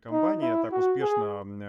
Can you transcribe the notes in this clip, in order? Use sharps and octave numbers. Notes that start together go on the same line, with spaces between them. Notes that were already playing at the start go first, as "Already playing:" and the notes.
D#4
E4
F#4
G#4